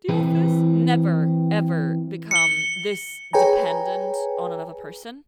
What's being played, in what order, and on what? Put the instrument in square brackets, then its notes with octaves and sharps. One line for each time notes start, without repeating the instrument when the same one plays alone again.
[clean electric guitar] E3 C4 B4
[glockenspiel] C#7 G7
[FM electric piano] G#4 B4 C#5 G5 G#5 A#5